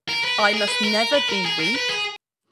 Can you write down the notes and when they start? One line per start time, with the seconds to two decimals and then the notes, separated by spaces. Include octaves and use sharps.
0.09 A#4
0.24 B4
0.39 A#4
0.54 G#4
0.69 B4
0.84 A#4
1.14 B4
1.29 A#4
1.45 G#4
1.60 A#4
1.75 B4
1.90 G#4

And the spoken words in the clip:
I must never be weak.